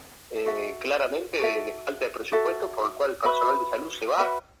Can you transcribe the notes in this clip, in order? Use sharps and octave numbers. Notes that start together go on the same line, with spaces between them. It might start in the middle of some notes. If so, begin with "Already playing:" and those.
F#4 A4 E5
F#4 A4 E5
F#4 A4 E5
F#4 B4 E5 B5
F#4 B4 E5 B5